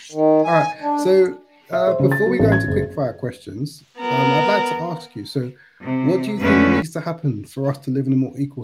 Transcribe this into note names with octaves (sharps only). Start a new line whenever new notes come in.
D#3
G#5
D4
E5
C5
C#3
A6
F#3
A1
G#6
F#1
B3 A#4
C3
F2 D3 G#3 A3 C#4 B4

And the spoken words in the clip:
All right. So uh, before we go into quickfire questions, um, I'd like to ask you. So, what do you think needs to happen for us to live in a more equal